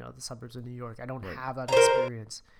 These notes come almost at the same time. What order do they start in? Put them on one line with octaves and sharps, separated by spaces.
A#5 C5 A#4